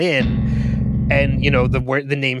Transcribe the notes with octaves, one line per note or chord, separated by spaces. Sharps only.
D#1 C2 A2 A3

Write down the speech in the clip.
in, and you know the where the name